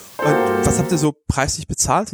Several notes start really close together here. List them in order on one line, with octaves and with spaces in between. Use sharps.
C5 A4 G4 A#3 F#4